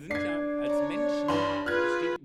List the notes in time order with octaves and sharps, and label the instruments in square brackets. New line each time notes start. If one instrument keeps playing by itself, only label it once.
[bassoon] D4 [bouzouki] B4 [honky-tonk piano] G#6 C7
[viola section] C#5 [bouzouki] D5 A#5
[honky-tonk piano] G2 E3 C6
[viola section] F4 G#4 B4 [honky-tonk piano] F6 F#6 G#6